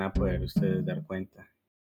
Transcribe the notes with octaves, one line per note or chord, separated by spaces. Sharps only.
F#1 C2 C3 F#3
D#3 F#3 G#3 A3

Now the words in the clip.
a poder ustedes dar cuenta.